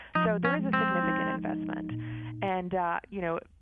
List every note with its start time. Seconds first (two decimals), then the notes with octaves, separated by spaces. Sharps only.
0.15 F3 D#4
0.45 C#4
0.59 G#3
0.73 C4
1.03 D#4
1.47 D#4
1.91 A#2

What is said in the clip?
So there is a significant investment, and uh, you know